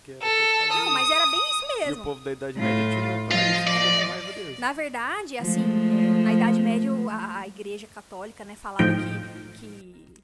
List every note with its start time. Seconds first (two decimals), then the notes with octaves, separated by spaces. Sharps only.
0.22 A4
0.73 D#6
2.57 A2 F4
3.31 F3 F4 D#5
3.67 D5
5.41 F3 G#3 A3
8.79 A2 F3 D#4 G5